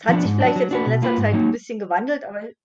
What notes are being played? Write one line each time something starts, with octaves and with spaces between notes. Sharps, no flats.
F3 B3 D4
G#2
F#3 D4
F#3
D4 F#4 B4
B2
A#3 F4 B4
G#2
F#3 A#3 D#4